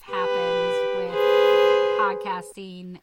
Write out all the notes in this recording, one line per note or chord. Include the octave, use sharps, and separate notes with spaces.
G4 B4
G#4 B4 C5